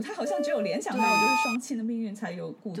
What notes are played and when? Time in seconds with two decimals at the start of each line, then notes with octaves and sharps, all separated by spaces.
0.25 D5
0.99 A5 D#6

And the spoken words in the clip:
他好像只有联想到就是双亲的命运才有顾忌。